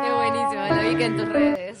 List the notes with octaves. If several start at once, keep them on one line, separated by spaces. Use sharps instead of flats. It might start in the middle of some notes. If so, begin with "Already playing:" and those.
Already playing: C#4
E4
D4